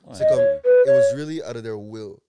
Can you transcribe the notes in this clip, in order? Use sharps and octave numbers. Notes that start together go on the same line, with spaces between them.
D#5
C#5
B4
C#5